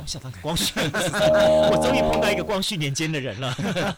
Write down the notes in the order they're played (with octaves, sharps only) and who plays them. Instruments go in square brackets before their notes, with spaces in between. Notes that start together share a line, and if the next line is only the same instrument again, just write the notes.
[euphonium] D#2 [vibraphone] D#5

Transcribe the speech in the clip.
我想到光绪二十三， 我终于碰到一个光绪年间的人了。